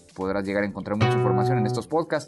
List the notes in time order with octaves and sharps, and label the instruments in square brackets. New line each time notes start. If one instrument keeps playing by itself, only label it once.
[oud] B2 F#4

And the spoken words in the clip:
Podrás llegar a encontrar mucha información en estos podcasts.